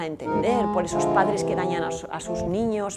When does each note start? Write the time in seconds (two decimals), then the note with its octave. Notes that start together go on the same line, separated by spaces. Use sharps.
0.25 D2 G#2 D#4 A#4
0.43 G#3
0.91 D3 F3 G#3 E4 F4
1.33 C3 E3
2.24 F3 A3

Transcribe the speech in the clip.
a entender, por esos padres que dañan a, sus niños,